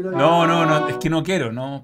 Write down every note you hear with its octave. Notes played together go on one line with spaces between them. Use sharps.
E4 G4
B2 F#3 D4 F#4